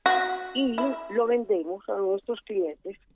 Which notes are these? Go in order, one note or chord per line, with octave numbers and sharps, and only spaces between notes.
F#4
E4